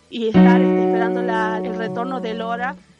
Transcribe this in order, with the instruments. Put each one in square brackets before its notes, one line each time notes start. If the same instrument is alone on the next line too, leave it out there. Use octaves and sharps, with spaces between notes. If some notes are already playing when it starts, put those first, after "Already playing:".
[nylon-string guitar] F#3 D#4 F#4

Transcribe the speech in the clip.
y estar este, esperando la, el retorno de Lora,